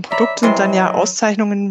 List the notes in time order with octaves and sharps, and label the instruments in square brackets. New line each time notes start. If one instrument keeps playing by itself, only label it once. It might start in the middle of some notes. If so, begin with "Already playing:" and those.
[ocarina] C#5 [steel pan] D5 A#5 B5 [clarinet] E5
[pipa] C3 E3 [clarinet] F#3 [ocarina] D#5 [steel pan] C6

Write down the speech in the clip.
Produkt sind dann ja Auszeichnungen